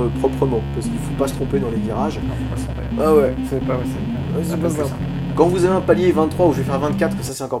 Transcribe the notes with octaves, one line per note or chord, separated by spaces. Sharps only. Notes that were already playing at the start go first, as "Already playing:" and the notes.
Already playing: C#2 C#3
C4
E1 E2 C#3 A#3
C#4
C4
G3
G#3
G#3
C2 A#2 C4
C4
C4
A#3
G3
G#3
C4
F1 E2 C#3 C4
C4
G#3
A#3
F3
F1 F2 C#3
G3
G#3
G3
E1 E2 C3
F3
G3
F3
G3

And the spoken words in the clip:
euh, proprement, parce qu'il ne faut pas se tromper dans les virages. Non, faut pas se tromper. Ah ouais. C'est pas, ouais, c'est quand même Ouais, c'est un peu pas plus simple. simple. ouais. Quand vous avez un palier 23 où je vais faire 24, que ça c'est encore